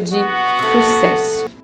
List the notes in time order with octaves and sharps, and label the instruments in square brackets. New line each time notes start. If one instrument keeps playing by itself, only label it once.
[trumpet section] B3 F#4
[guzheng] C3 A3